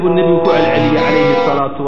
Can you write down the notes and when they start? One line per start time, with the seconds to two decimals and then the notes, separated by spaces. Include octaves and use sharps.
0.05 E3
0.45 A#2 A5
0.74 A#2
0.97 G3 B4
1.30 A#3